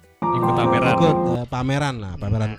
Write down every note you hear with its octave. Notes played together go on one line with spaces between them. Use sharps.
F3 A#5 D6
F3 G5 C6
C4 A#5 D6
C4 G5 C6
F3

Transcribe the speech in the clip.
Ikut pameran. ikut eh, pameran lah pameran Nah.